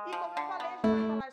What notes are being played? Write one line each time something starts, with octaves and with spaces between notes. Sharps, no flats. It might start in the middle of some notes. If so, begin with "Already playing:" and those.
Already playing: G#3
F3
D3
B3
A3 E4